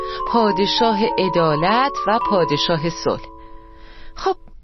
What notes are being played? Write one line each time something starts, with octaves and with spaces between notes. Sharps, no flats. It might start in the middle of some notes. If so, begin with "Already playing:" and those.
Already playing: F#4 A4 C5 C#6
C6
B5
A#5
D#4 G#4 C#5 A#5
A5
E4 A4 C#5 A#5
B5
C#6
C6
F#4 A4 C#5 C#6
D6
D6
B5
E4 A4 C#5 C6
B5